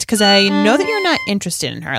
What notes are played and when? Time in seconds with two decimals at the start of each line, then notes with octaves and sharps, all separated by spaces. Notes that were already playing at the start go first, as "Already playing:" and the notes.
0.18 F#6
0.51 D4
0.85 C6